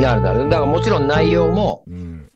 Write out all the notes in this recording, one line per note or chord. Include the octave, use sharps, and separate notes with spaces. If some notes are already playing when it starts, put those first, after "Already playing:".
Already playing: C2 B2 G#3 A4
A#1 A#2 F3 A3
A#1 A#2 F3 A3 G#4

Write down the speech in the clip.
なるなる。だからもちろん内容もうん。